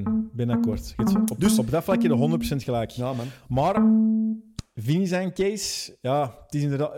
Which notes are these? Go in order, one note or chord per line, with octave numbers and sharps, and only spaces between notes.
A3
A#3
A3
G3
A3
A3
A#3
A3